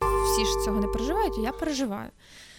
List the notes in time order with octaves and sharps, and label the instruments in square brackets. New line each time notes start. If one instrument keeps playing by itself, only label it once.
[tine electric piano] G1 G4 A#4 A5 C6 D6